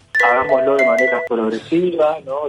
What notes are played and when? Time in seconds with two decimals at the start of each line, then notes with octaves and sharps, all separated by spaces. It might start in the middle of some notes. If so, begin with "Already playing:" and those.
0.15 A6
0.20 B4 B6
0.49 E5
0.79 E5 C7
0.99 B6
1.07 B4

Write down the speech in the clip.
hagámoslo de manera progresiva, ¿no?